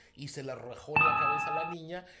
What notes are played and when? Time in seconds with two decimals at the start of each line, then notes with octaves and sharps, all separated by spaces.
0.96 A5
1.01 D#6
1.05 E6
1.10 G#5